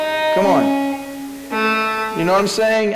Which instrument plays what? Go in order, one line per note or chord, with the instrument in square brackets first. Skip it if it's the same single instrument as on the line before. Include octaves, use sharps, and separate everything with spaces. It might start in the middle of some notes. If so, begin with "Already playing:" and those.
Already playing: [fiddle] D#4
C#4
A3